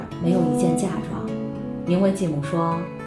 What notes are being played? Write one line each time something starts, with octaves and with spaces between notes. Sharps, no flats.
B3
A3
B3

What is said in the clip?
没有一件嫁妆，因为继母说